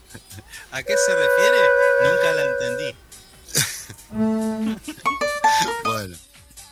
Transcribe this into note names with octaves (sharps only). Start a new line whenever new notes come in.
B4 C#5 G6
A3
C#6
D5
A5
A#4
D#5